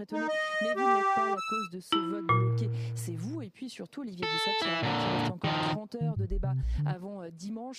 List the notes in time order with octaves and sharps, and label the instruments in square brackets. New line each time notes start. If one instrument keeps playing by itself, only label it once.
[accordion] D#4
D#5
G4
E6
[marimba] E4
A#2
[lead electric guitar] A4
E3 E4
A#2 D3
D#3 F3
[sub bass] D#3
G#2
E1
C3
A#1
D3